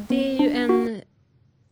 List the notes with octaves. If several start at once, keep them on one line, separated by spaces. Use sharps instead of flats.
B3
D4
F#4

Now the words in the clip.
Det är ju en...